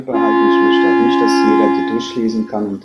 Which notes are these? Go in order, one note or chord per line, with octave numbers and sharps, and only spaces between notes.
C#4 F4